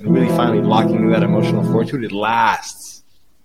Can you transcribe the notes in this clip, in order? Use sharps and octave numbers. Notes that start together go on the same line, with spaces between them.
B2 E3 F3 G#3 E4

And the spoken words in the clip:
and really finally locking in that emotional fortitude, it lasts.